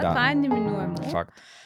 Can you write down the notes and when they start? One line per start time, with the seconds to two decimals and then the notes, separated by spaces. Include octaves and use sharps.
0.08 D#2
0.22 D#3
0.36 C#4
0.51 F2 G#4
0.65 D#3
0.80 F2
0.95 D#3